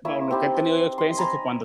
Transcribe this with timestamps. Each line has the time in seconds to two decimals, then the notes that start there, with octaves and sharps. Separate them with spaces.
0.05 A#3 E4 C#5 E6
0.31 C4 D#4 G4 B5
0.54 C6
0.98 D#5 C6
1.17 G#5 A#5 B5